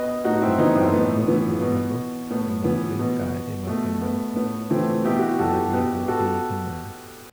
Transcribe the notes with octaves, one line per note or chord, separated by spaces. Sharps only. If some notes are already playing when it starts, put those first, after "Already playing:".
Already playing: B2 B4 D#5
A2 D#4 F#4
C4 E4
E3 B3 D#4
A3 C4
C4
A2 B3
E3 B3
B2
A2 B3
E3 B3
B2
B2 A3
B3
A2 B3
E3 A3 C4
B2 E4 G4
F#4
G4
F#4 A4
B2 G4 B4
F#4 A4